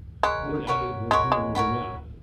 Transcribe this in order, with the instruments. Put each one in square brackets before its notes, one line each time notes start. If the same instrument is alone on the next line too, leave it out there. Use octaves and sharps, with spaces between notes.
[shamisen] G#3 [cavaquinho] A#4 C#5 F#5 B5
[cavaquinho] A#4 C#5 F#5 B5
[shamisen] G#3 [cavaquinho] A#4 C#5 F#5 B5
[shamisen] G#3
[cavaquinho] A#4 C#5 F#5 B5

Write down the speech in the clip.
هذه عقيدة السنة والجماعة